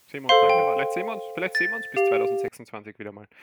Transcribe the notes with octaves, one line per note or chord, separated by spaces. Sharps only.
A4 C5 F5 C6
G5
A6
G4 F5